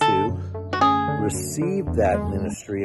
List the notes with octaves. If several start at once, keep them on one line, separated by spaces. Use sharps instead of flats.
D3 A4
F#2
A3
F#4
C#4 G#4
D3
F#2
D3
E2
G#3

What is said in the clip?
to receive that ministry